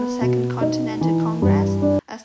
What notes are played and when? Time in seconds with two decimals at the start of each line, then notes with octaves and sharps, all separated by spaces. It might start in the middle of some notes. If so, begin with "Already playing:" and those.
Already playing: B3
0.21 B2
0.61 D#4
1.01 E3
1.42 G2
1.82 D4